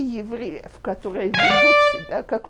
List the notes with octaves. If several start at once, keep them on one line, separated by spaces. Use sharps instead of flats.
G#5
F5
F#5
D5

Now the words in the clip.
евреев, которые ведут себя как